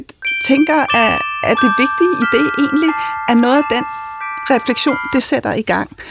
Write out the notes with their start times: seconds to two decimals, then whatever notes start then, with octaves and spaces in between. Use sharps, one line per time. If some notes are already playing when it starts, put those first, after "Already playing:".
0.22 G6 D7 G7
0.88 D6 A6 E7 G7
1.55 A5 D6 G6
2.22 F6 B6 E7 G7
2.88 A5 D6 A6 C7
3.54 A5 D6 A6 C7 E7
4.20 D6 G6 B6 D7
4.87 B5 F6 C7 G7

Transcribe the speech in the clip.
tænker, at, at det vigtige i det egentlig er noget af den refleksion, det sætter i gang.